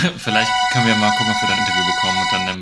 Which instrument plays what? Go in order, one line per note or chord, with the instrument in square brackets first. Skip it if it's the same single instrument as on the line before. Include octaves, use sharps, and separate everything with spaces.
[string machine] F#5 B5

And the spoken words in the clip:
Vielleicht können wir mal gucken, ob wir dann ein Interview bekommen und dann nennen